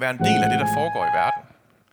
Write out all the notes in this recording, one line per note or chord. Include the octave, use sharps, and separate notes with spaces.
A1 A2 F3 G#3 F#5
G#5
G#5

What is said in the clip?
være en del af det, der foregår i verden.